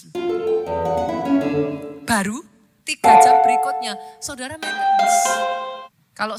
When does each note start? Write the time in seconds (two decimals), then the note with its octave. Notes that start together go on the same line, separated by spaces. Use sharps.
0.15 F4
0.29 A4
0.47 G5
0.66 E2
0.85 F#5
0.97 F#5
1.09 E4
1.25 C#4
1.41 D3
3.04 A4 F5 F#5 A5
4.62 G5
4.99 F5
5.25 C5